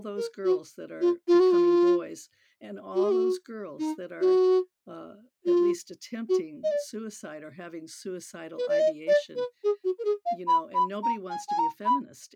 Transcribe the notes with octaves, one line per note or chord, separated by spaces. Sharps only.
A#4
F#4
F4
F4
F#4
F4
F#4
G#4
F#4
D#4
F#4
F4
F#4
D#5
D5
B4
D5
D#5
D5
B4
G#4
F#4
A#4
G#4
F5
B5
B5
A#5
G#5
G#5
A#5
B5